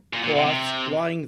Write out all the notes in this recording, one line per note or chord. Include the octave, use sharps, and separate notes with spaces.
A#2
A#2
C3
C3